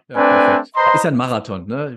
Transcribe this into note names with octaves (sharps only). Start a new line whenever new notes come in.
A3 C4 D4 B4 D5 G#5
B4 C5 D#5 A#5 C6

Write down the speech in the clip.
Ja, perfekt. Ist ja ein Marathon, ne?